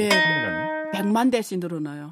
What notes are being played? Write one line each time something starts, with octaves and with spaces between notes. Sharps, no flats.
D#4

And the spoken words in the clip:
예, 판매량이. 100만 대씩 늘어나요.